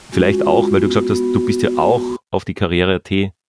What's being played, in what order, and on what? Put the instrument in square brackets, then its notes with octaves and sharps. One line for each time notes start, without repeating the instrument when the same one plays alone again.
[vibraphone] G#3 C#4 F4 F#4
G#3 C#4 F4
B3 F#4
B3 F#4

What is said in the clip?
Vielleicht auch, weil du gesagt hast, du bist ja auch auf die Karriere.at